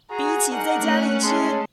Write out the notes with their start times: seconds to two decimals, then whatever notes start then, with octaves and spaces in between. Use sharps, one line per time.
0.10 F#4 G#4 A#5
0.51 D4 D#4 A#4 F#5
0.80 A3 C#4 F#6
1.23 G#3 G#4 A5 C6